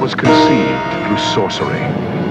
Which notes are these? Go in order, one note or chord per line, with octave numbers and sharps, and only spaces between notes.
C2 D#4 A#4